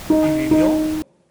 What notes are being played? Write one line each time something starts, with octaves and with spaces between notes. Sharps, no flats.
D#4
D#4